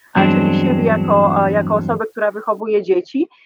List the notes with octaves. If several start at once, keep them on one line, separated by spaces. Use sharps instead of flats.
E2 G2 F#3 G#3 C4 D4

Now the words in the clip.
czyli siebie jako, jako osoby, która wychowuje dzieci,